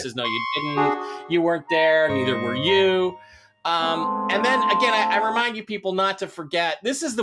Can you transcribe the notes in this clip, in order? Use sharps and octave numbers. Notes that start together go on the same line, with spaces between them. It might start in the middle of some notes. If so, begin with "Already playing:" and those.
C6 C#6
D4 F#4 G#4
A#5
G#2 C5 D#5 C#6
A#5 F6
G#3 A3 B3 C4
A3 D4 F4 C5
A4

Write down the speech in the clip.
says, "No, you didn't. You weren't there. Neither were you." Um, and then again, I, I, remind you people not to forget this is the